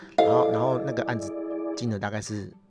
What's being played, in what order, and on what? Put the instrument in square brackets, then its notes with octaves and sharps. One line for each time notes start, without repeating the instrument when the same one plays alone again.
[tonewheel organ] E4 G#4 D5 [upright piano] A4 C5 [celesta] D#5 [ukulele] F5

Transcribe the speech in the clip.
然后然后那个案子金额大概是